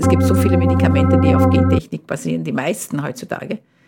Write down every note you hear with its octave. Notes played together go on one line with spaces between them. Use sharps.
F#2 C4